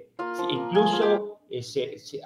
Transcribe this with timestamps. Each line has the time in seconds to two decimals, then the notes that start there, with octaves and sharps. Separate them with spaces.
0.19 A#3 F4 F5
0.38 F3
0.56 A#3
0.74 A#3 G#4 G#5
0.92 F3 F5
1.02 G4 G5